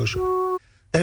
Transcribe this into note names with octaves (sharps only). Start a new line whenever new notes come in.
F#4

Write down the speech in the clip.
ușor. Dar